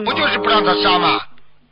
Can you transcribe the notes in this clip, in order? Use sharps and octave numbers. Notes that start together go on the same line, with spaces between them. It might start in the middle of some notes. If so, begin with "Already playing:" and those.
G#2 G3 C#6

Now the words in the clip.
不就是不让他杀吗？